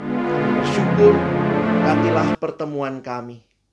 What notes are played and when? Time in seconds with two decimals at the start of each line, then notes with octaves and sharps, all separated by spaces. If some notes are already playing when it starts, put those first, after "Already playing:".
Already playing: D3 G#3 B3 F4
0.54 F2 C#3 F3 G#3
1.20 A2 F3 A3 D4